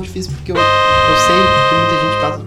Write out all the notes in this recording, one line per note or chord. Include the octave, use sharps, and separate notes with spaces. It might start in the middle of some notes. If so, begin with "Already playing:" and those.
C5 D#5